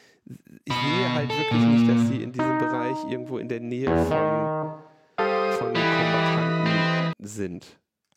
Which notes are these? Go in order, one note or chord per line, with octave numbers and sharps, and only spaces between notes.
B2 B5
A4
A#2
D#4
E2
D#3
G3 G4 A4 C5 F5 D#6
E3 G3 D#5 B5
C4